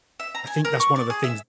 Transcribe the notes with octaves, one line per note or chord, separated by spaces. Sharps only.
E5
A#5
G#5
A#4
C#6
D5
G#4
E5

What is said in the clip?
I think that's one of the things.